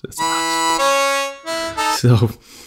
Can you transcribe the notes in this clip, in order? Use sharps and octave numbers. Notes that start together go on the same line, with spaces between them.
E3 B5
C#4 C#5
E4
D#4 A4